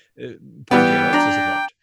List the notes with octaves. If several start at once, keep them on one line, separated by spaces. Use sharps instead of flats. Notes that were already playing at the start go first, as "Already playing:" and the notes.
E3 G3 B3 G5
D4 A#5